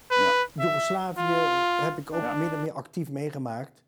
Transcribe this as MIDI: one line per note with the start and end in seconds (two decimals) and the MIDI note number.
0.11 0.43 71
0.59 0.96 76
1.18 1.98 65
2.13 2.64 62